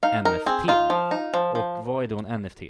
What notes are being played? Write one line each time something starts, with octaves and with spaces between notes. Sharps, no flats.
D#4 F5
D#4 A#4
C4 G#4
D#4 F4
F3
D#4
F3
F3